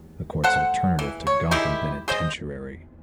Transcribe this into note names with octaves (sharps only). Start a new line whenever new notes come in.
A4 C5 F#5
E3
C#5
D#3 G#3 E4 G4
G#4 C5 D#5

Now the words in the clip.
the court's alternative to Gotham Penitentiary.